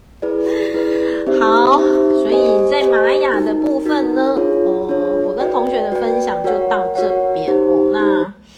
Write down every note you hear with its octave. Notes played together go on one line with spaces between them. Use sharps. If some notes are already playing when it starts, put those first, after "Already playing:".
E4 G#4 B4 D5
E4 G#4 B4 D5
C4 D#4 G4 C5 E5
C4 D#4 G4 C5 E5
G4 C5 D#5 G#5
G4 C5 D#5 G#5
D#4 F#4 A#4
D#4 F#4 A#4
D4 F4 G#4 C#5
D4 F4 G#4 C#5
F#4 B4 D5 G5
F#4 B4 D5 G5
F#4 A#4 C#5 F#5
F#4 A#4 C#5 F#5
D#4 G4 C5
D#4 G4 C5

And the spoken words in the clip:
好，所以在玛雅的部分呢，哦，我跟同学的分享就到这边哦。那